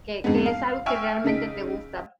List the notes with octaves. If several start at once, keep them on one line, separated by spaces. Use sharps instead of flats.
F2 G#2 D3 G#3 B3
F5
E5 G5 G#5 C#6 E6 F6
C#3 D#4 B6 D7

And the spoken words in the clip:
Que, es algo que realmente te gusta.